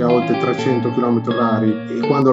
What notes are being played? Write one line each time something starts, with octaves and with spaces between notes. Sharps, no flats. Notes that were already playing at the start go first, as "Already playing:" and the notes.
Already playing: E3
F4
C#4
G4
A#2 A4
A#2
A#3 C#5
A#3
D3 A4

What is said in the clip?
a oltre 300 km h e quando